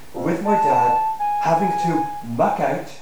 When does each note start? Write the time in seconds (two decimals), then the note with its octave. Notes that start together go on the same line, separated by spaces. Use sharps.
0.15 F2
0.45 A5
1.20 G#5